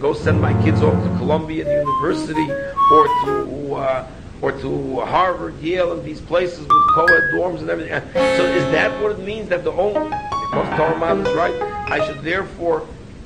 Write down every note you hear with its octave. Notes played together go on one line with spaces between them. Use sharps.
F#2 A2 F3 F#3
D5
C6
D#4
A#5
C#5
C#6
B5
G#4
D6
D#6
G#6
F#3 A3 C#4 C5
D#4
G#5
C#6
C#2
E2
D#2
G3
B4
G#4
D#7
D#5